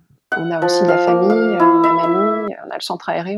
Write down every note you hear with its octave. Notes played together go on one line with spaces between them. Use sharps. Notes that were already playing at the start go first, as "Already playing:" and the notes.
F#5
F3
F5
A#3
F5
E4
E5
E5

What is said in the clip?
on, a aussi de la famille, euh, on a mamie, on a le centre aéré,